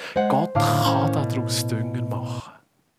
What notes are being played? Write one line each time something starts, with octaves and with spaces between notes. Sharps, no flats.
G#3 C5 F#5
A2 D3 F5 D6
D#3 C#4 C5
B2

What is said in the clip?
Gott kann daraus Dünger machen.